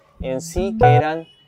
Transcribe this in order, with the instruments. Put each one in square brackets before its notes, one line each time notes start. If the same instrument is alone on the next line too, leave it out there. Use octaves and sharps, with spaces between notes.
[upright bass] E3
A3
[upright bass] B2 [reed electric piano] B4 F#5